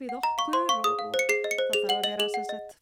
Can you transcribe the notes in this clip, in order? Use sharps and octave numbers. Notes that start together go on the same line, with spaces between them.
F#5
D#5 A#5
F5 C#6
C5 C6
F5 C#6
G#4 D#6
F5
C5
C#7
G#4 C7
D#5
C#7
C5
G#4 F7
F#5 F#7
D#5 F#7
G#4 F#7
F#5
D#5